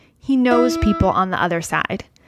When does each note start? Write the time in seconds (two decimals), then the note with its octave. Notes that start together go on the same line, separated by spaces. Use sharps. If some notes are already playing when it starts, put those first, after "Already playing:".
0.51 E4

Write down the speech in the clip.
He knows people on the other side.